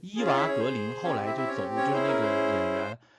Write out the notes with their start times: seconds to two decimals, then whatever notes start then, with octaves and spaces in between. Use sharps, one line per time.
0.16 C#4 F4 G#4
0.26 F4 F5
0.37 E4 E5
0.48 C#4 C#5
0.59 C5
1.03 C4 C#4 G4 C#5
1.25 E4 E5
1.37 E4 E5
1.47 C#4 C#5
1.77 C#4 C#5
1.92 C#4 E4 G#4 C5
2.07 A#4
2.22 C5